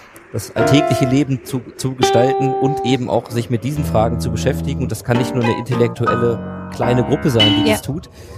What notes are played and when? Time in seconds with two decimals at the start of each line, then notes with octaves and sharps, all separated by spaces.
0.57 D3 F4 A#4 E5
0.77 F4
2.03 G4
3.76 E2
5.15 G3 A3 A#3 D4
5.43 C5 G#5 A5 B5
5.72 A#2 F3 A#3
6.06 F#1 D#6 F#6
6.83 C#2
7.40 D4 F#7